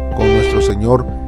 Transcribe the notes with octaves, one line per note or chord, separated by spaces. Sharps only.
G4